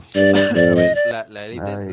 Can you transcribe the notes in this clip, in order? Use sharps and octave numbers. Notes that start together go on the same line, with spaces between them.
G2 D5
D5
F2 D5
D#5
D5